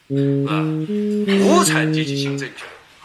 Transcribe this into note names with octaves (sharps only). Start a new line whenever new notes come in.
C#3
D#3
G#3
G3
D#3
C#3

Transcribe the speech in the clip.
的，啊。无产阶级新政权